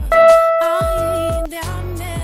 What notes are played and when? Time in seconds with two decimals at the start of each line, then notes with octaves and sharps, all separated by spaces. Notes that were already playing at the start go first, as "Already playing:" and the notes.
0.12 E5